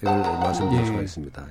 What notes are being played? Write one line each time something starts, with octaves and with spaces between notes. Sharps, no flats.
C5 F#5 A5
D#3 G#3 A#5
F#5 G5
A#4
F#3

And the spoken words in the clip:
이걸 말씀드릴 예. 수가 있습니다.